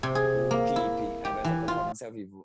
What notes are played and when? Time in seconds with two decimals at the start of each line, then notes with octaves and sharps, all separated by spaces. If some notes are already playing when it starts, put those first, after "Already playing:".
0.03 C3
0.15 G#4
0.51 A#3
0.76 E4
1.25 G4
1.44 E3
1.68 F4